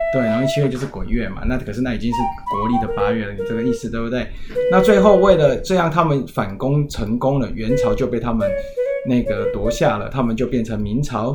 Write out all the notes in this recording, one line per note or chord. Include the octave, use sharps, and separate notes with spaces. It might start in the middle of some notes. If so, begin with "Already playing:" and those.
Already playing: E5
A#5
G5
B5
C#6
B5
G5
A#4
B4
A#4
B4
B4
D5
C#5
B4
C#5
C#5
A#4
B4
D5
D5